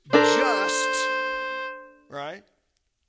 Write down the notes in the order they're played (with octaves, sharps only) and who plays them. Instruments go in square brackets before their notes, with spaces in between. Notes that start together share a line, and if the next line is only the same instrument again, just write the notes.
[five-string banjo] D4 A4 A#4 [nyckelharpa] C5